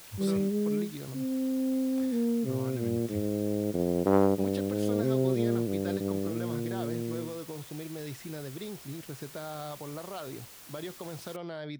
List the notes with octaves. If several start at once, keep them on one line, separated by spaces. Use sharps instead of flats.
G3
G#3
C4
A#3
C3
A#2
G#2
F2
G2
G2
G#2
C3
A#2
G2
G2
A#2